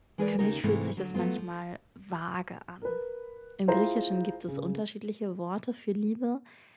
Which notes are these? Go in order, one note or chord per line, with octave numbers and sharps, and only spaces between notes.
E3 G#3 G#4 A#4 B4 D5
D#2 C#3 D#4 G4 A#4
G#2 C3 E3 G#3 A3
D3 F#3
F#3 A3 B3 C4 F4
F3
A#4 B4
E4 F4 G#4 C5 A#5
C#3